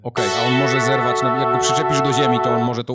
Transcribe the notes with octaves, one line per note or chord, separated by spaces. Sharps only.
F#4 A4 E5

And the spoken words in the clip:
Okej, okay, a on może zerwać, jak go przyczepisz do ziemi, to on może to